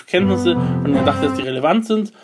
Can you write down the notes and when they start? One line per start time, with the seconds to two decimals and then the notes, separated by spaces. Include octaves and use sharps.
0.19 G2 B3
0.55 F2 C3
0.92 G2 C4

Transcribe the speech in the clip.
Kenntnisse, von denen er dachte, dass die relevant sind.